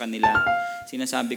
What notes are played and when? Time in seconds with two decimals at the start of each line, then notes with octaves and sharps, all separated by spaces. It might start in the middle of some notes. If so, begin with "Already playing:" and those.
0.23 A5
0.35 F6
0.47 F5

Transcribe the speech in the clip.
kanila. Sinasabi